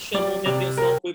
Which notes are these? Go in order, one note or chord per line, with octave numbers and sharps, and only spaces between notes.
G3 D5
C3 D5
A#4